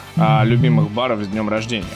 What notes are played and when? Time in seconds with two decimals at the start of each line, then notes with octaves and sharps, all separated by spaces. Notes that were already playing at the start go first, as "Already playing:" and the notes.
0.17 E3
0.28 D3
0.39 B2
0.50 B2
0.61 D#3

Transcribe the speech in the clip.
а, любимых баров с днем рождения.